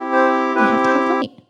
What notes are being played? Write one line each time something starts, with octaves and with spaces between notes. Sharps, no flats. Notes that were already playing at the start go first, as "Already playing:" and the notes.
Already playing: C4 E4 G4
C5
C4 E4 G4 B4
C5